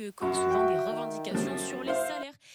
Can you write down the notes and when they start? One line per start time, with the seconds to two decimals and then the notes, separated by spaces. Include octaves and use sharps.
0.21 F#2 F#4 C#6
0.50 E5 G5
0.90 D#3
1.31 F#2 F3 G3
1.86 E4 C5 F5